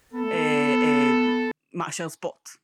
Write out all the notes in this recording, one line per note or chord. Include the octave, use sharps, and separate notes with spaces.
B3 A4
A3
B3